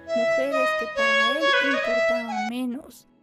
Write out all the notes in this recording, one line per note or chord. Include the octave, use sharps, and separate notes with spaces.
E5
D#5
C#5
C#5
B4
C#5
D#5
E5
G#5
F#5